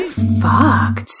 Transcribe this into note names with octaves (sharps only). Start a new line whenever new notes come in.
G2 A3 A#3